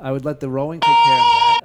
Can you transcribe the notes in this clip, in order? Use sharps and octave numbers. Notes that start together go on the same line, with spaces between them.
A#4